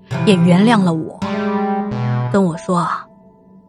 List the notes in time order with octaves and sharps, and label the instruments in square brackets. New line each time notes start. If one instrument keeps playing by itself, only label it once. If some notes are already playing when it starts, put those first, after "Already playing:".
[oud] C3 E3 F3
[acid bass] G3 [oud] G#3
[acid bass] B2